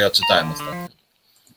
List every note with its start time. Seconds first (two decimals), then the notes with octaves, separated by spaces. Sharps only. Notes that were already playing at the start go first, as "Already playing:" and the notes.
0.23 A#5
0.36 D3
0.60 D3
0.72 F3